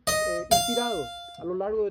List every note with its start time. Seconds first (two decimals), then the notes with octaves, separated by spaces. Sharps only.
0.07 D#5
0.51 F5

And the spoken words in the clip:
eh, inspirados a lo largo de